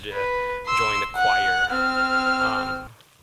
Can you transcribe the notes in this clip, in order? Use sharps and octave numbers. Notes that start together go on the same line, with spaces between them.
B4
C6 E6
F#5 F#6
C4 F6